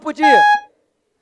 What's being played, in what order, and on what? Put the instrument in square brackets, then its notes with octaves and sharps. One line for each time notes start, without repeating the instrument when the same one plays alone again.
[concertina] G#5